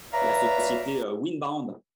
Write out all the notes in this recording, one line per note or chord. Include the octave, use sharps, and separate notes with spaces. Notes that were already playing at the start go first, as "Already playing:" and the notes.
B4 C#5 D5 E5 F5 A#5